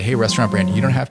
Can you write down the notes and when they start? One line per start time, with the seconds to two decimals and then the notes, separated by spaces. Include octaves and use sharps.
0.12 G3 A#3
0.25 F3 D4 C6
0.51 F#3 F#4
0.69 G#2 D#3